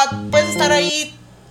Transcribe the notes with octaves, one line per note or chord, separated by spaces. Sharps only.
G#2
G#2 C6
F3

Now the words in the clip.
puedes estar ahí